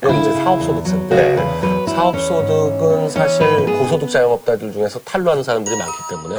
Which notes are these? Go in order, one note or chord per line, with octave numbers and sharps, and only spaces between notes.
C#3 E4
C#3
E2
F#3
C#3 F#4
E2 B4
F#3 B4
E2 E4
E2 C#4
G#2
E3
B3
E3 C#4
G#2 B4
B4
B3 G#4